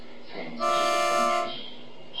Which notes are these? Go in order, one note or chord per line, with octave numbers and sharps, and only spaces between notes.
F4 D5 E5